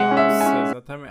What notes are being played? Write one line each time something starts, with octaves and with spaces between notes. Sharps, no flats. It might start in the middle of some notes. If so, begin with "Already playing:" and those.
Already playing: G#3 F#5
C#4
E5
G#3
G#5
C#4